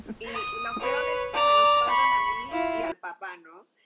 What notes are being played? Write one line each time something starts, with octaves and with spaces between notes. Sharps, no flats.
D#6
B4 C#5
D5 A#5
B5 C#6
E4 F4